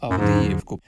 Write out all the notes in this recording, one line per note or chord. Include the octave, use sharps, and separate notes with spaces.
F#2
E2 G#2 D3 F#3 C#4 G#4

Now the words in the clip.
Avdīvku.